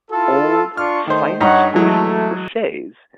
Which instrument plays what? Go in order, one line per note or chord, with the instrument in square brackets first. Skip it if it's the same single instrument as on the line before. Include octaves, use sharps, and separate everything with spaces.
[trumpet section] E4 F4 A4
[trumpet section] D4 F4 C#6 [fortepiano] F6
[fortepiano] D#3 C5 [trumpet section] A3
[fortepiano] G2 D#4 A#5 [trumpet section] C#5 F#5
[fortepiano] E3 F#3 G#3 [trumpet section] A3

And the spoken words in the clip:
old science fiction cliches